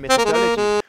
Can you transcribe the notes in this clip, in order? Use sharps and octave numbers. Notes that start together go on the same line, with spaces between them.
C4
A#3
G#3
A#3
G#3